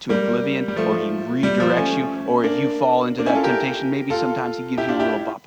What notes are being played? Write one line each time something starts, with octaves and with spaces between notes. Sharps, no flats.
G3 A#3
G3
F3 A3
G3
F3
A3 C#4
A#3 D4
A#3 D4
C#4 E4
F4 A4
G4 A#4
F4 A4
E4 G4
D4 F4
E4 G4